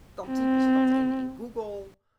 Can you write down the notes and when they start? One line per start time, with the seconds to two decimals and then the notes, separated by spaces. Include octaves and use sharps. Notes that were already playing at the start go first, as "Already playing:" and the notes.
0.28 C4